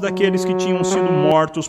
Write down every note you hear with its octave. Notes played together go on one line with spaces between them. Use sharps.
F#3
G3
F#3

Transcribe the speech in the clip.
daqueles que tinham sido mortos